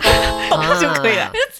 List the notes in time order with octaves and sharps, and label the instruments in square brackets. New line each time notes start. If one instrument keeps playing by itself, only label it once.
[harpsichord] A3 E4 G#4 C5